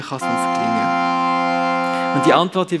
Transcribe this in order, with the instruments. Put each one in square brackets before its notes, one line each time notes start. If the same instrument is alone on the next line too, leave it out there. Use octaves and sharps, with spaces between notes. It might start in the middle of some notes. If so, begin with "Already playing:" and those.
[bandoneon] F3 C4 F4 F5 C6